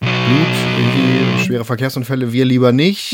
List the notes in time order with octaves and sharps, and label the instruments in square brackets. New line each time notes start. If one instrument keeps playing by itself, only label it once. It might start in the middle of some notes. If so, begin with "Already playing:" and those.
[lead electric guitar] B1 F#3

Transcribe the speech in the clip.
Blut, irgendwie schwere Verkehrsunfälle, wir lieber nicht?